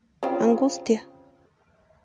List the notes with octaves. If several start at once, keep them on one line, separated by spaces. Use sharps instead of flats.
C#3 C4 F4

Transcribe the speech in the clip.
Angustia.